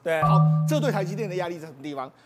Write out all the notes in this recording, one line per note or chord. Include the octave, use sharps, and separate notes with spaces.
D#3 F#5 D6